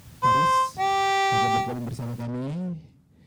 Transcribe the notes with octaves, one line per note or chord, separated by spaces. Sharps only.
C5
G4